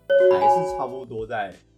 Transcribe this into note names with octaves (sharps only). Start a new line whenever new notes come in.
C#5
F#4
B5
G#5